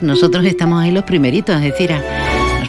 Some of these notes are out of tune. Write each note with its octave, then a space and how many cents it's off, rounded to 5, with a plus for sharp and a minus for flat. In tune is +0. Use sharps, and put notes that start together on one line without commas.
F4 +45
G5 -35
C5 +35